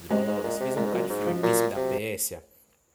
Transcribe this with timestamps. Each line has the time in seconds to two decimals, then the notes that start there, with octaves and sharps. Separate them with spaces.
0.10 C3 G#3
0.27 G#2
0.43 A#2
0.60 C3
0.76 A#2 G#3
0.85 G#2
0.93 A#2 F#3
1.10 G#2
1.26 F3
1.43 A#2 F#3
1.76 C3